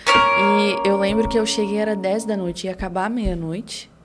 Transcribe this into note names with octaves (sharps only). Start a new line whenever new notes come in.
A#3 C#4 A#4